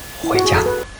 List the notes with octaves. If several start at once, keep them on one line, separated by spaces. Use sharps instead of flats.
E4
F#4
G#4
A4
B4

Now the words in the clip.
回家。